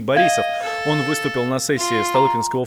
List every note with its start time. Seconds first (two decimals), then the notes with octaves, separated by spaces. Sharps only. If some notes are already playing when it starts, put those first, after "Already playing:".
0.16 D#5 F5 G#6
0.63 A4
1.78 F4
2.14 A#5